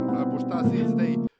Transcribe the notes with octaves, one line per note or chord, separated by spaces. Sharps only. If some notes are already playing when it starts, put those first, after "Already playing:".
Already playing: B2 G3 C4 D#4 E4
B3
B3
C#3 F3 G#3 A#3
A#3
A3
A#3